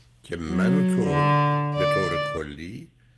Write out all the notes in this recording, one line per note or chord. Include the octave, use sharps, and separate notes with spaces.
F#3
D3
D5